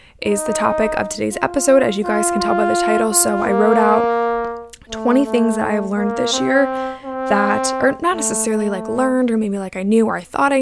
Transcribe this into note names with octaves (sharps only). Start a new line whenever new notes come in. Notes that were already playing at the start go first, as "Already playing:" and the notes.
D#4
F4
F4
F4
F4
A#3
A3
A3
A#3
C4
C4
A3
A3